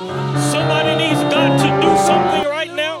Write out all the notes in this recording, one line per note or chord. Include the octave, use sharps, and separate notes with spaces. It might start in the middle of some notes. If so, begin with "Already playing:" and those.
Already playing: F#3
C#2
C#2 D3 D4
C2 D#3 D#4
C2
D3 F3 D4
C#3 F3 C#4
F2 G3 G4
G#4
F2 G3 G4
F4
F#3 G3 F#4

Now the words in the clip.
Somebody needs God to do something right now.